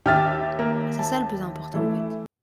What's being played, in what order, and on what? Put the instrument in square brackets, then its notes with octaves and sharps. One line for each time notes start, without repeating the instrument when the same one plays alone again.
[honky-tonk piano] D#2 E5 [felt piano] G4 F6 A6
[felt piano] A#3
A5
[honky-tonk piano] E3 A3 E4